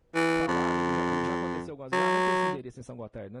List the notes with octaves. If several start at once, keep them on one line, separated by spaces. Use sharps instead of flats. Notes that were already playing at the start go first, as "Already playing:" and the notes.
E3
F2
F#3